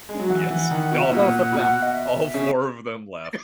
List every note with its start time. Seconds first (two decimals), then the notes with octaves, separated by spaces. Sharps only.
0.09 G#3
0.20 F#3
0.29 E3 F#5
0.50 E3
0.71 D#3
0.91 B2
1.01 E5
1.12 A#2 F#5
1.52 B2
1.82 D#5
1.94 E5
2.34 C#3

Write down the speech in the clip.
yes, all, Both of them. all four of them left.